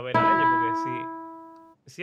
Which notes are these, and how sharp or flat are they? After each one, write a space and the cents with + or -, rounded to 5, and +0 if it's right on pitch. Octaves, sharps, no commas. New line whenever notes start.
E4 -10